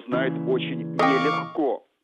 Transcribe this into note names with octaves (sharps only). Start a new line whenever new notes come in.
A#2 C#3 E3
A4 D#5 F5 G5 C#6 D6